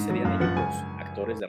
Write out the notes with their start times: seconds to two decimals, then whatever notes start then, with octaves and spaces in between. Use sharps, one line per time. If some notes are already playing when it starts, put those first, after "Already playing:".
Already playing: G#2
0.10 F#3
0.25 F#2 F5
0.40 F3 F#5
0.56 C#2 G#5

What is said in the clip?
serían ellos los actores de